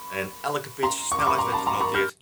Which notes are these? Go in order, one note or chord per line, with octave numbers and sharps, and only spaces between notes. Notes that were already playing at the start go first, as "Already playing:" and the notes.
Already playing: B5 C#6
A#5 C6
C#6
D6
B5 C#6
A#5 C6
A5 B5
A#5 C6
B5 C#6
F6 G6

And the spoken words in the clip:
En elke pitch snelheid werd genoteerd.